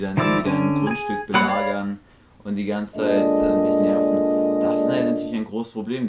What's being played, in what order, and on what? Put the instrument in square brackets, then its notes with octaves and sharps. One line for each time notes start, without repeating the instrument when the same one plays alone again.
[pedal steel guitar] D#3 F3 E4 D5 E6
D3 C#4
G#4 G#5
F#3 G3 A#3 F#5 B5
C#5 D5 F5 B5
[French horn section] A#2 G#3 D4 A4 D#5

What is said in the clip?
dann irgendwie dein Grundstück belagern und die ganze Zeit an dich nerven. Das ist halt natürlich ein großes Problem.